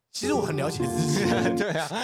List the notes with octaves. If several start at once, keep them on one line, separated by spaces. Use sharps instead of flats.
G#4
F3 G4
D2
D3
A#3 F4
D3
D2
A#3 F4
C#4